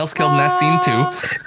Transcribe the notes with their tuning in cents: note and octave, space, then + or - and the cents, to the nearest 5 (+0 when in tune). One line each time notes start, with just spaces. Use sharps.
F#4 -40